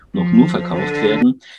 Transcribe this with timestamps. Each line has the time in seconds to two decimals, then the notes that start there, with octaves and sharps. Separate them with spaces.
0.15 F3
0.73 D3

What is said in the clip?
auch nur verkauft werden,